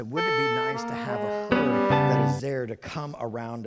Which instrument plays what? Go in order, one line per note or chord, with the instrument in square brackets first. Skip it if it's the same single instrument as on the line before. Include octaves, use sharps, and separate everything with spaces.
[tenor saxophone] A4
A#3
G#3
[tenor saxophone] G3 [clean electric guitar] B3 C#4
[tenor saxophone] G3
[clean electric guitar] C#3 B3 A5